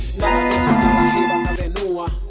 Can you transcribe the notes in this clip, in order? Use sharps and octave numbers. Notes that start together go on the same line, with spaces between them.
B3 F4 B4 D#5 G#5 A#5
D3 A3 A#3 A5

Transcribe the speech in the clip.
Nada de eso, ya la jeva está de nua.